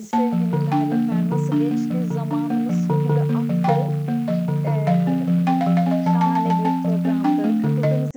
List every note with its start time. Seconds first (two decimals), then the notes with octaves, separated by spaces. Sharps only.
0.13 A#3 A5
0.33 F3
0.53 D3
0.72 D4 G5
0.92 A#3
1.12 F3
1.32 D3
1.52 D4
1.71 A#3
1.90 F3
2.10 D3
2.31 D4
2.50 A#3
2.69 F3
2.90 D3
3.10 D3
3.29 A#3
3.49 F3
3.64 G5
3.69 D3 F5
3.88 D3
4.08 A#3
4.28 F3 D#5
4.48 D3
4.67 D3
4.87 F3 F5
5.07 C4
5.28 F3
5.47 C4 G5
5.61 F5
5.66 F3
5.77 F5
5.86 C4
5.91 D#5
6.06 F3 A5
6.21 C4 A5
6.35 A5
6.46 F3 A5
6.65 C4 A5
6.84 F3
7.05 C4
7.24 D4 G5
7.44 A3
7.64 D3
7.83 D3 D#5